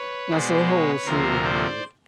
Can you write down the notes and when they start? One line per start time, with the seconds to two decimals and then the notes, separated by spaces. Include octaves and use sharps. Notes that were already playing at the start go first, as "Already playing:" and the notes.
Already playing: B4 C#5
0.31 B2 G#3 B3 C5 D5
0.68 B4 C#5
1.06 D2 C3 F3 A#3 A#4 C5
1.44 C5 D5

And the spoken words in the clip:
那时候是。